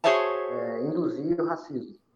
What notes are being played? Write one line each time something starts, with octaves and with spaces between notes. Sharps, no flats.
F#4 G#4 C5 C#5 E5 A5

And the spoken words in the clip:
é, induzir o racismo,